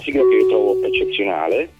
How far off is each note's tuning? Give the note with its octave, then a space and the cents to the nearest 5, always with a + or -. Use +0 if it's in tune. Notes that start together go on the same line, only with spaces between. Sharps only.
F#4 +25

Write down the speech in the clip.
sigla che io trovo eccezionale.